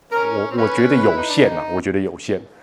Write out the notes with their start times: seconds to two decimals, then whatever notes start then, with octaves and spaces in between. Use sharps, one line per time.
0.12 C#4 A#4
0.51 C4
0.58 C#4 B4
1.04 E4
1.16 D#4
1.29 D4
1.42 D#4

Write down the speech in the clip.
我我觉得有限啊，我觉得有限。